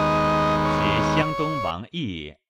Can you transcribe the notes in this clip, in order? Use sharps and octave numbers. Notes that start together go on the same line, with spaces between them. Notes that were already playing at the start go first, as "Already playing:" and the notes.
Already playing: D#2 D#3 G#3 B3 D#5
C#5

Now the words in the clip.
时湘东王义